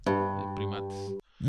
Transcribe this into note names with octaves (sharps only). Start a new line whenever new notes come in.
G2